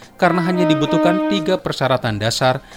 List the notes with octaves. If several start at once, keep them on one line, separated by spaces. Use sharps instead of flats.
E4
D#4
D#4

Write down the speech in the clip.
karena hanya dibutuhkan tiga persyaratan dasar,